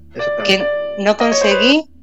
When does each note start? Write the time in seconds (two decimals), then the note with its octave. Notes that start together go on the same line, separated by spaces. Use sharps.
0.19 D5
0.40 D5
0.60 D5
1.20 D#5
1.32 C#5
1.41 C5
1.51 B4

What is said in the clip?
que no conseguí